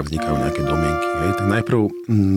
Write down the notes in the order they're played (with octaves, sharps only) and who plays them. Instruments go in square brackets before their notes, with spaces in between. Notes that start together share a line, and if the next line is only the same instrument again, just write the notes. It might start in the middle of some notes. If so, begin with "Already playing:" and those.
[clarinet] A#3 [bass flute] F4 [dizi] D5
[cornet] F5 [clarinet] D6